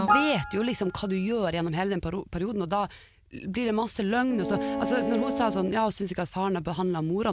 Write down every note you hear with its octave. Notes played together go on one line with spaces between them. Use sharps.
G#5 D#6 F6
A3 C#4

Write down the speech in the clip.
da vet du jo liksom hva du gjør gjennom hele den perioden, og da blir det masse løgn. Så, altså, når hun sa sånn, ja, hun syns ikke at faren har behandla mora